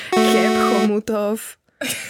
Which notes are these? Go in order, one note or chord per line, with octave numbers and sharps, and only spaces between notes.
A3 F#4